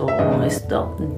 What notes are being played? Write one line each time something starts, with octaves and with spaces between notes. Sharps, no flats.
E5
A1 G2 E3 G#3 D#5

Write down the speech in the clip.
o esto,